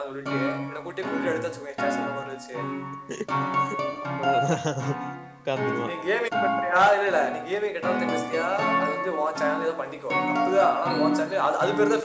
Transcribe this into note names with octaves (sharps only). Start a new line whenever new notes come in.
C#3 G#3 C#4 D5
B2 G#3 C#4
B2 G#3 C#4 F5
C#3 F#3 C#4
C#3 F#3 C#4 D5
C#5
D5
C#3 F3
F5
C#3 F3 B3
A2 G#3 C#4
A2 G#3 C#4 F5
B2 G#3 B3
B2 G#3 B3 D5
D5
C#5
F3 A3 C#4 C#5
F3 A3 C#4
D3 F#3 B3 C#5
F5
F5
D3 F#3 B3
D3 F3 G#3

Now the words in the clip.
சொல்லிட்டு என்னை கூட்டி குண்டி எடுத்து வச்சுக்கோங்க ஸ்டேஷன்ல உட்கார வச்சு. உட்காந்துருவான் நீ கேமிங் பண்றியா? இல்ல இல்ல. நீ கேமிங் கெட்டாலத்தை பேசுறியா? அது வந்து உன் சேனல் ஏதோ பண்ணிக்கோ. தப்புதான். ஆனா அது உன் சேனல் அது அது பேர் தான்